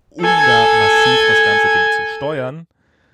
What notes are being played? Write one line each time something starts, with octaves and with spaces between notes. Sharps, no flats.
A4 G#5